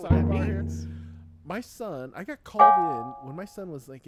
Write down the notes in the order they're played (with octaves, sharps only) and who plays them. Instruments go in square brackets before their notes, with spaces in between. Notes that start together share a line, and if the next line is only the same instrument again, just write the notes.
[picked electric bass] F2 D#3 A#3
[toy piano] C#5 F5 F#5 G#5 D6